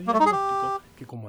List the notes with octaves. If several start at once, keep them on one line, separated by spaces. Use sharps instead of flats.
A#3
A3
D#4
G#4
G4